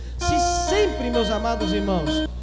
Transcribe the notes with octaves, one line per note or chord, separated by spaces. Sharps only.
F4
D#4
D#4
D#4
D#4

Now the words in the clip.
Se sempre, meus amados irmãos,